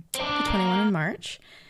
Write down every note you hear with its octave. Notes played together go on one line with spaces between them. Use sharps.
C4
D4
A#3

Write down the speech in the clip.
Be 21 in March.